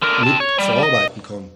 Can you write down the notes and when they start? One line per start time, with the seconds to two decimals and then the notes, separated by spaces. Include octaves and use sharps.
0.02 D3 A#4
0.23 C4 A5
0.40 C#5
0.58 G3
0.83 D#5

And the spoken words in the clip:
nicht verarbeiten kann?